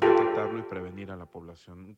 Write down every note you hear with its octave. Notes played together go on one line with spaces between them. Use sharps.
F4 G4 A4